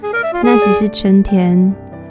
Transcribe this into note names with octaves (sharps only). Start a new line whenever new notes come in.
G#4
A#4
E5
F4
G#4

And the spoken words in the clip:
那时是春天，